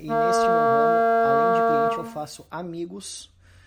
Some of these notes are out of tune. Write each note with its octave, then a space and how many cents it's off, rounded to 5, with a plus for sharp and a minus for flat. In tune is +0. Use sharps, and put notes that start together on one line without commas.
A#3 -30